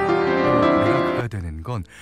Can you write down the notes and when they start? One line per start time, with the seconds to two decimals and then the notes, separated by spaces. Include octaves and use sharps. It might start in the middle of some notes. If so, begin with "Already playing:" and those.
Already playing: E2 B2 G3 G4
0.09 F4
0.27 C4
0.37 C4
0.44 D4
0.62 E4
0.86 F4